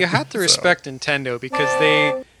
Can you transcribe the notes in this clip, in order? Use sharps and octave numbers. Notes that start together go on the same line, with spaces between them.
C4 D5 A5